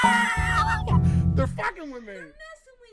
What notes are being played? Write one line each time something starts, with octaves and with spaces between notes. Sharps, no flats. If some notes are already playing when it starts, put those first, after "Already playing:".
G3 A3 F#5 A#5
D#1 G#1 D#2
F2 C3 E3 F3